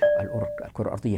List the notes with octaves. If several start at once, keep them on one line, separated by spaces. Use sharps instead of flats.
D5